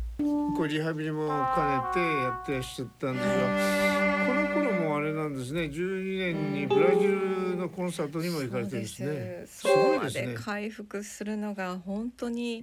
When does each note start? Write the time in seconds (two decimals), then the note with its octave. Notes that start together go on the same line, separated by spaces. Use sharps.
0.19 D4
1.29 C4
1.83 F#4
3.11 G3 D4
6.28 D3 E3 G3
6.70 G3 A3 G4 G#4
9.65 G4 C5 C#5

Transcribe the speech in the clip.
こうリハビリも兼ねてやってらっしゃったんですが、はい、この頃もあれなんですね。12年にブラジルのコンサートにも行かれてるんですね。す。ごいで回復するのが本当に。